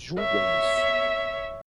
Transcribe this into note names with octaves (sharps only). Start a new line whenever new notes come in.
C#5 E5